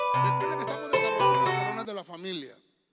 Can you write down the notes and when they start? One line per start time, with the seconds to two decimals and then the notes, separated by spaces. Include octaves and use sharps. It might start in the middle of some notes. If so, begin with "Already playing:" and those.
Already playing: B4 D5
0.14 C3
0.40 C3
0.67 A3
0.93 E3 A4 C5
1.19 C3 G4 B4
1.34 G4
1.46 C3 F#4 A4